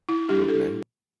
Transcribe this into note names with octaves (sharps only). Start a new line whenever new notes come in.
E4
G3 D4 G4
A4